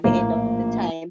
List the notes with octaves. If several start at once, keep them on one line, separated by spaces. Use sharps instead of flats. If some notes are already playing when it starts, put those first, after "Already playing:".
A#1 A2 A#3